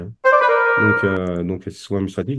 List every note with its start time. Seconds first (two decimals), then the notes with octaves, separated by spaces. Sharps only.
0.25 C5
0.33 D5
0.41 B4
0.48 A#4